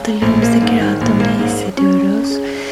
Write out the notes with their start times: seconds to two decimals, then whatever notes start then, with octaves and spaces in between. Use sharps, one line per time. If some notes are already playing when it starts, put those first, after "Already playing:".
0.22 A#1
0.42 A#3
0.62 G#2
0.80 D#3
1.01 A#1
1.20 A#3
1.39 G#2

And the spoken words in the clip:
karnımızdaki rahatlamayı hissediyoruz.